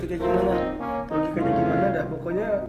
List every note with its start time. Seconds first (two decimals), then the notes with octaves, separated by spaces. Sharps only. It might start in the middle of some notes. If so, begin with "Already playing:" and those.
0.20 A#2 F3 A3 A#3 C4 F4 A#4
0.50 C4 D#4
0.79 A#3 C#4
1.09 C4 D#4
1.38 F2 C#3 A3 C#4 F4
2.28 C4 D#4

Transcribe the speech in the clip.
itu kayak gimana, logikanya gimana dah. Pokoknya